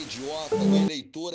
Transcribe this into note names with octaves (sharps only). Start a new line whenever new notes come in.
E3 G3 A4